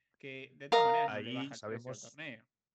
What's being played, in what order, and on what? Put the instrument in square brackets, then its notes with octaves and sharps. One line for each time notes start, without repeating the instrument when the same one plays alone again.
[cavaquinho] A#4 F5 A#5 D#6